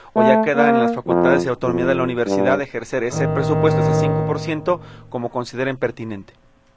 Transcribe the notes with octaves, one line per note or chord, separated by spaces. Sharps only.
A3
A#3
F2
F2
G2
A1 D#3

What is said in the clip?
o ya queda en las facultades y autonomía de la universidad ejercer ese presupuesto, ese 5%, como consideren pertinente.